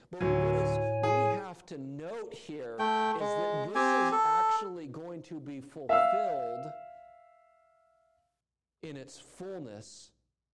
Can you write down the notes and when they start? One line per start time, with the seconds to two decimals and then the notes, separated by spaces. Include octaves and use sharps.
0.21 D2 A2 F#3 C#5 G#5
1.03 G#4
2.79 A3 G5
3.20 G#3
3.75 C4 G4 G#5
4.12 A4
5.89 E5 F5 E6